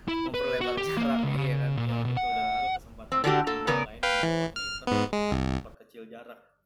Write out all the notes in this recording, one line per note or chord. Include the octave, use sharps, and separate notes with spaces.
E4
B4
F#4
G4
A#3
C#2
C#3
A#2
B2
F#5
C4
D3 D4 F#4 G4
A#3 A4
C#3 B3 A#4 D5
B4 F5 G5
E3
F6
G#2 B3
G#3
C2